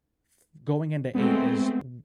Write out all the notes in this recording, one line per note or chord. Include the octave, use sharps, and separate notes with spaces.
G#3 A3 B3 C4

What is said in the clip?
going into eight is